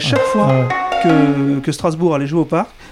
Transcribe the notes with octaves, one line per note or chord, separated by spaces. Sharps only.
C5
G#4
F#4
F5
C#4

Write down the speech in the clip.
chaque fois que, que Strasbourg allait jouer au parc,